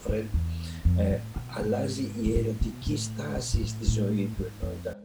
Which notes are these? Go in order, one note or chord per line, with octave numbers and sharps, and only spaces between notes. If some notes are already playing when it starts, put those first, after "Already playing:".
G#2
E2
F2
A2
B2
G#2
B2
A2
B2
A2
B2
G#2
A2
A2
G#2
F2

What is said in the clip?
Φρέντ, ε, αλλάζει η ερωτική στάση στη ζωή του, ενώ ήταν